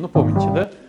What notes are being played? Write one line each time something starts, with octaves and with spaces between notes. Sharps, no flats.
G#1
G3